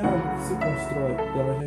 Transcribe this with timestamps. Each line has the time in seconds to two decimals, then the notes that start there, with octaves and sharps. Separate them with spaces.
0.03 F#2 C#3 E3 A3 C#4 F#5
0.61 E5
1.18 A4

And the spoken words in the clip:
algo que se constrói, ela já